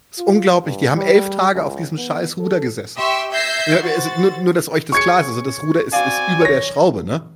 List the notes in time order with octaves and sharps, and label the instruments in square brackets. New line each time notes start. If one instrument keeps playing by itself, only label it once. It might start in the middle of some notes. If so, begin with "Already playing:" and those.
[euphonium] F4
G2
G3
C#2
B3
A4
[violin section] G4 E5 G5 C6 C#6
E5 G6 G#6 A#6 C7
F#4 C5 A6
[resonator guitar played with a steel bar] G#4 C#5 [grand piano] C#6 G#6 C#7
[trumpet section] C4 D5 G#5 [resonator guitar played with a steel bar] F#4 F5
[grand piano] C#5 A#6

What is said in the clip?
Das ist unglaublich. Die haben elf Tage auf diesem scheiß Ruder gesessen. Und nur, nur, dass euch das klar ist, also das Ruder ist, ist über der Schraube, ne?